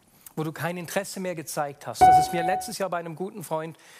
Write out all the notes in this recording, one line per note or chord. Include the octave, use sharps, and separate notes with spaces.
F#5